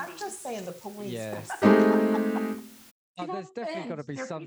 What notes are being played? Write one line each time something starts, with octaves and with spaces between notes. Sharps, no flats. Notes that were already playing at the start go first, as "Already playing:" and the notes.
G#3 A3 C4 D#4 G4